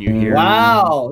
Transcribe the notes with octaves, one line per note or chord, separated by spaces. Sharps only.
A2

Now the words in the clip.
you here. Wow,